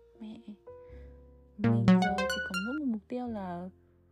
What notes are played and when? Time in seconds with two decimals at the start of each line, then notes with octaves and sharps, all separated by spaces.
1.64 A#2
1.88 F#3
2.02 F#5
2.18 C5
2.30 F#6
2.54 F6